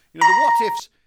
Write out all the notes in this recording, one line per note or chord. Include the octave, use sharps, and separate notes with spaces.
A#5